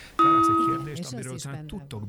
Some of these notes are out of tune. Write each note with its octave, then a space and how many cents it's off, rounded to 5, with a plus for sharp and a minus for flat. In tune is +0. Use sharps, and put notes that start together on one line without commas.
E4 +0 D#6 +25